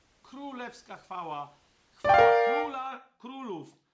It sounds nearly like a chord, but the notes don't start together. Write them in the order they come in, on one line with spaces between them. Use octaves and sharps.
D5 G5 F5 A#4